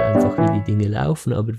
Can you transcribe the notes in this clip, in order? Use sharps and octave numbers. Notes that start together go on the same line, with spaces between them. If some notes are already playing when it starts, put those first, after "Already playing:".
Already playing: C#5 E5
G3 B3 D4
E3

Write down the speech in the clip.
einfach, wie die Dinge laufen, aber